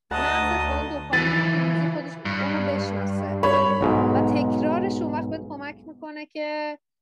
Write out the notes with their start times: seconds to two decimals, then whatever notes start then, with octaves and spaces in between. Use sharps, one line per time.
0.11 D2 D#5 F#5 A5 A#5
1.13 E3 F3 A6
2.25 G2
3.43 C#5 B5
3.81 B1 G#2